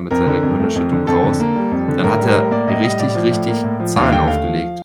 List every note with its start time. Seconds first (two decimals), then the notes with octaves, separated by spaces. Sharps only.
0.11 F2 A#4
0.27 D3
0.43 F2
0.60 A3
0.75 F2
0.92 D3
1.07 F2 A4
1.23 D3
1.40 A#3
1.56 G3
1.71 F2
1.88 D3
2.03 A2 A#4
2.20 G3
2.28 A#4
2.36 A2
2.51 A#3 D5
2.67 A2 D#5
2.83 G3 D#5
2.99 A2 D5
3.15 F3
3.31 A2
3.47 A#3
3.64 A2
3.80 F3
3.96 D#2 F5
4.12 D3 G5
4.28 A3 F5
4.44 F3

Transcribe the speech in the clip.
mit seiner Gehirnerschütterung raus, dann hat er richtig, richtig Zahlen aufgelegt